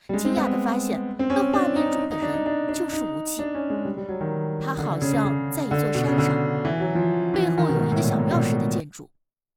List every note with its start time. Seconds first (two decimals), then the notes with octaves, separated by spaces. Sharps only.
0.09 G3
0.13 G#3
0.25 C4
0.37 B3
1.19 C4
1.30 C#4
1.53 D4
1.76 D#4
2.11 D#4
2.22 D4
2.34 D#4
2.46 D4
2.69 D4
2.92 D#4
3.39 D4
3.55 C#4
3.70 G#3
3.85 G3
3.97 G3
4.09 F#3
4.21 D#3
4.79 D3
4.90 D3
5.01 C#3
5.13 C#3
5.25 C#3
5.71 D3
5.95 B2
6.07 C#3
6.18 D3
6.65 E3
6.80 F#3
6.95 F3
7.34 E3
7.57 D#3
7.69 B2
7.80 G#2
7.92 A2
8.04 A#2
8.14 G#2
8.19 A2
8.31 B2
8.35 A#2